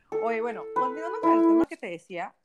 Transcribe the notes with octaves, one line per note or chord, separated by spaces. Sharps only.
A4
B4
E4